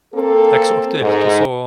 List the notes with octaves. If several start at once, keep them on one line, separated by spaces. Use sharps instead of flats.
A#3 C4 A4
G#2